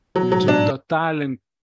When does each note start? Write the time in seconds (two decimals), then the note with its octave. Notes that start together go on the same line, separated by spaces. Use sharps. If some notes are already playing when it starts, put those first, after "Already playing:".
0.15 E3 F#3
0.23 B2
0.31 A2 F#3
0.40 G#2
0.48 D4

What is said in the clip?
zum totalen